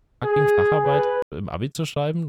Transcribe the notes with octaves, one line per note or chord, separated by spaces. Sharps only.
G#4
B4